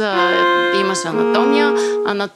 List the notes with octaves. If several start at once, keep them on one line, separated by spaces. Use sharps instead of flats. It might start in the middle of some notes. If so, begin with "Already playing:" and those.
F4 C5
A#3 G#4